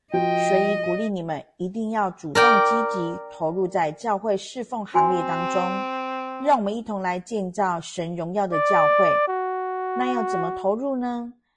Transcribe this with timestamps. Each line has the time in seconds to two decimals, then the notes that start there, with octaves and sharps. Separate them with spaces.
0.13 F3 F#4 D#5 G5
2.35 A#4 D5 G5
4.94 C4 F#4 G#5 C6
8.52 D5
9.28 F#4